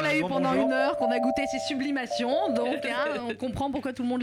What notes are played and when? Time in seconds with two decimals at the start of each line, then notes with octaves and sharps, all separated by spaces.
0.12 C#5
0.34 D5
0.56 C#5 E5
0.78 D5 F5
1.00 E5 G5
2.10 D5 F5
2.32 C#5 E5
2.46 C#5
2.54 D5
2.98 D5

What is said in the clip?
l'a eu grand pendant bonjour. une heure, qu'on a goûté ses sublimations, donc hein, on comprend pourquoi tout le monde